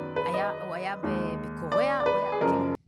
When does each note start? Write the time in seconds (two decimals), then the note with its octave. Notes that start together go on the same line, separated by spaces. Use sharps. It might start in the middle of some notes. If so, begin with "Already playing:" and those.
Already playing: F#2 D#3 F#3 B3 B4 D5
0.16 B4
0.34 D#5
1.03 D#2 D#3 G#3
1.72 D5
2.00 D5
2.06 B4
2.32 G#4
2.41 F#1 F#2 F3 A#4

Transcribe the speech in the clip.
היה, הוא היה ב, בקוריאה, הוא היה, כאילו,